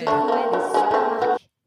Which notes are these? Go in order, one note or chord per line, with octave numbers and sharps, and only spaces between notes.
A3 D4
A#3 C4
F#3
G#3 G#4
A3 C4
A3 B3 F#4